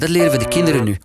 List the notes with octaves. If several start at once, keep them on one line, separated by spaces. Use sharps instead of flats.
B2 D5